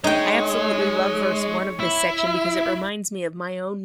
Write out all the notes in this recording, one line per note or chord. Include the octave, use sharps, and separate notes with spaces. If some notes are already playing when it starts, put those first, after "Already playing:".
G#3 D#4 C#5 G5
E4